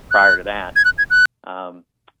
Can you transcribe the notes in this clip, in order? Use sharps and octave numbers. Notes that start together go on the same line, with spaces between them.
F#6
G#6
F#6
G#6
F#6